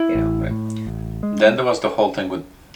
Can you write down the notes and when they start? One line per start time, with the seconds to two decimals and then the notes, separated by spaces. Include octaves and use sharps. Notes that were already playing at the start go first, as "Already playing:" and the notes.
Already playing: E4
0.15 A1
0.51 A2
0.87 A1
1.23 G#3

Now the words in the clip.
You know. Right. Then there was the whole thing with